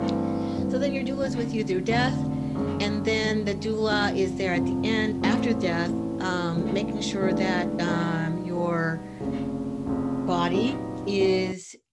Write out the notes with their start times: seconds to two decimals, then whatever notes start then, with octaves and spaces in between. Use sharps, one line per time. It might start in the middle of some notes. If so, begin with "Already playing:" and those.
Already playing: G1 G2 E3 A3 C4
0.56 G1 G2 E3 A3 C4
1.21 F1 F2 D3
1.89 F1 F2 D3
2.55 F#1 F#2 D#3 G#3
3.22 F#1 F#2 D#3 G#3
3.87 G1 F2 C3 F3
4.54 G1 F2 C3 F3
5.21 A1 A2 E3 A3 C4
5.87 A1 A2 E3 A3 C4
6.54 C#2 C#3 E3 A3 D4
7.21 C#2 C#3 E3 A3 D4
7.87 B2 G3 B3 D#4
8.53 B2 G3 B3 D#4
9.20 F1 F2 C#3
9.86 F1 F2 C#3
10.53 A#2 F#3 B3 D#4 G4
11.19 A#2 F#3 B3 D#4 G4